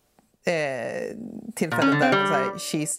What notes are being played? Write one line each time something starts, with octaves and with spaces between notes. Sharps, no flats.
A#2
C#4
D3
C4
G3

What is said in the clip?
eh, tillfället där hon säger she's